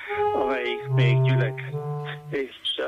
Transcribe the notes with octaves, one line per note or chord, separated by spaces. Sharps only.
G#4
C3
D3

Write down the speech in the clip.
amelyik még gyülek és